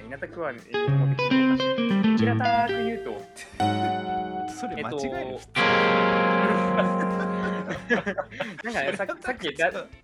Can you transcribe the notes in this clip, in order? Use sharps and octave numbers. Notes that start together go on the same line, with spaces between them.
G#4
C#3
B4
C4
C5
A#3
G3
A3
A2
F5
G4
G#2 F#3 F#5
F#3 G#3 A#3 C4 G4